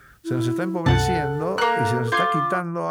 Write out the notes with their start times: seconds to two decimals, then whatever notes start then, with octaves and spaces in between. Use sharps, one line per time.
0.25 E4
0.86 C#2 G2 C3 A4 F#5 A5
1.58 A#3 A#5 F#6
2.12 F4 D6 G6 G#6 C7